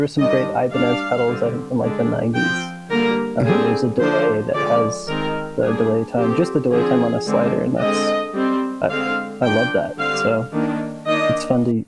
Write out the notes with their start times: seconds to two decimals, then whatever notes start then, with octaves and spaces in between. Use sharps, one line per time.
0.18 D#3 G3 D4 D#5
0.73 G3 D4 F5
1.27 D3 G3 C4
1.82 D3 G#3 D4
2.36 F3 C4 G5
2.90 D3 G3 A#3 A#4
3.45 D3 G3 C4 G#4
4.00 D3 F3 A#3 D4 C5
4.54 D3 F3 G#3 D5
5.08 D#3 G#3 C4 A#4
5.62 G3 A#3 D4 G#4
6.17 D3 F3 C4 G4
6.72 D3 F3 C4 G#4
7.26 D3 G#3 C4
7.80 D3 G#3 C4 D#5
8.34 G3 C4
8.89 D3 G#3 C4 F5
9.43 F3 A#3 D4 G5
9.98 D3 G3 C4 F5
10.53 D#3 A#3 D4
11.07 D#3 A#3 D4 D#5